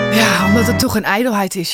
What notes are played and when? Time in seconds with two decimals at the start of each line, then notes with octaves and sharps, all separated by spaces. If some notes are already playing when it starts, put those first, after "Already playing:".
Already playing: B2 G#3 D5
0.38 F#2 D#3 G3 E5